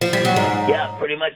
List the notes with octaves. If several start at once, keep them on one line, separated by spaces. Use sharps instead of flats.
F3
G3
F#3
G#2